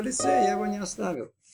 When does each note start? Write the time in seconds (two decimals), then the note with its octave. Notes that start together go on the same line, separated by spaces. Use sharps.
0.20 D#5
0.24 F#4
0.28 D5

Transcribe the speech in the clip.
лице, я его не оставил.